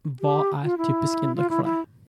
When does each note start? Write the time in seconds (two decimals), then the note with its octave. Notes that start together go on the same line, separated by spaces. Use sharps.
0.21 G4
0.64 F4
0.78 E4
1.35 F4
1.50 E4
1.64 E4